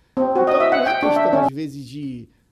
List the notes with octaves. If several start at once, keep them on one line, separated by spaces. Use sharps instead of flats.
C4
F#4
D#5
E5
F#5
G5
D4
E5
C#4